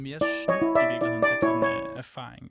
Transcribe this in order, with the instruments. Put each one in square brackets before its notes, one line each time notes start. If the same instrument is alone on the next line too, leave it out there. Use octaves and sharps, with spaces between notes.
[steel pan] E4 D5
C#5 D#5
E4
D5 E5
E4 D5
D5
E4 C#5
C#5